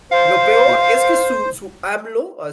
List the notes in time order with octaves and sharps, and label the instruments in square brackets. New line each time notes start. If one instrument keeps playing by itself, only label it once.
[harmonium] C5 [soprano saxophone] F5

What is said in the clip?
Lo peor es que su, su AMLO,